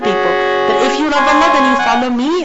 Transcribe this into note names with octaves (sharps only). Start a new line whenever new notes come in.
C#4 F#4 G#4
C#5 G#5 C6
F#5 G#5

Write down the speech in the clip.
people that if you love Allah then you follow me